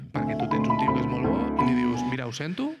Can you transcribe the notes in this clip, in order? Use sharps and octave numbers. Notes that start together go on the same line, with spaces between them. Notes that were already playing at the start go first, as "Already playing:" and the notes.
D2 D3 A3 C4 G#5
E5
F5
D2 D3 A3 C4 B5
C6
B5
A5
D2 D3 A3 C4 B5
D2 D3 A3 C4
B2 B3 B5
B2 B3 G#5